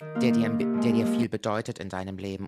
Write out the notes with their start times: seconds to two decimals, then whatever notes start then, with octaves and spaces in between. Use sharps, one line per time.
0.01 D#3
0.15 A#3 F4
0.29 D#3
0.44 A#3 F4
0.59 C3
0.74 F3 G#3
0.88 C3
1.03 F3 G#3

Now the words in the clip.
der dir, der dir viel bedeutet in deinem Leben.